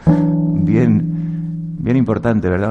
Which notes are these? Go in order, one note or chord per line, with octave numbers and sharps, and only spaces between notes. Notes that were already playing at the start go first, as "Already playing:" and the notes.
E3 F#3 C#4 D4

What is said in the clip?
bien, bien importante, ¿verdad?